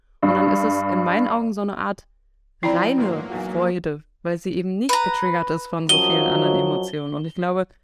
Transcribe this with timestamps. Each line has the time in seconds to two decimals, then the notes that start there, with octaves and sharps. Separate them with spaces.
0.23 G2
2.63 F3 C4 E4 D5 G5 A#5 B5
2.98 G1 A2 F#3 A#3 C6
3.30 B1 E2 F#4
4.89 B4 A#5
5.89 F#2 F3 F#3 D#5 G7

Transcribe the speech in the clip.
und dann ist es in meinen Augen so eine Art reine Freude, weil sie eben nicht getriggert ist von so vielen anderen Emotionen. Und ich glaube,